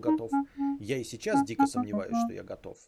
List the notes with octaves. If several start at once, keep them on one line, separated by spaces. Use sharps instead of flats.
D#4
C#4
C#4
C#4
C#4
B3
G#3
A#3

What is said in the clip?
готов. Я и сейчас дико сомневаюсь, что я готов.